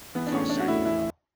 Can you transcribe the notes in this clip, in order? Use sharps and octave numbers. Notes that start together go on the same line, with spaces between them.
E3 B3
D4
A2 C#4
A2 D4
F#4
A2 E4
E3 E4